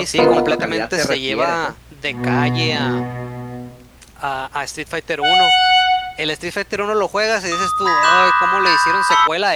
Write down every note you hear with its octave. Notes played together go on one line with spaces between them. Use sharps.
B3 F4 A#4 B4 D#5
B2
B2
F#5
D#6
B5 D#6 G#6 A#6 B6
B5 C6 D6 F#6 G6 E7
B5 G6 A6
A5 B5 E6 B6 C#7 G7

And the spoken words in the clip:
Sí, sí, completamente se, lleva de calle a, a, Street Fighter 1. El Street Fighter 1 lo juegas y dices tú, Ay, ¿cómo le hicieron secuela a